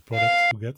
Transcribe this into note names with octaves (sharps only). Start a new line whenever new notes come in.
F5